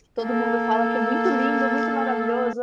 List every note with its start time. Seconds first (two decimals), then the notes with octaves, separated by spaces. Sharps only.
0.21 A#3 A4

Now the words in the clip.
que todo mundo fala que é muito lindo, muito maravilhoso,